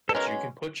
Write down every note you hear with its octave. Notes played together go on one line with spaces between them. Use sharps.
A4
B2 G#3 C#4 A#4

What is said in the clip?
that you can put